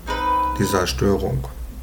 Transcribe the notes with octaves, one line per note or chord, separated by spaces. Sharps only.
C4 D#4 A#4 B4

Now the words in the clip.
dieser Störung.